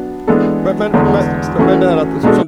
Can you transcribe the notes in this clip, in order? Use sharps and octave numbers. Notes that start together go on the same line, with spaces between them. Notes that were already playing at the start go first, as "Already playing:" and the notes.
Already playing: F#3 B3 D4
E3 G#3 B3 D4 A4
E2 D3 G#3 B3
E3 A3 C#4 F#4
B2 G#3 D4 F#4 A4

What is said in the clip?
men, men, men, men det här att, som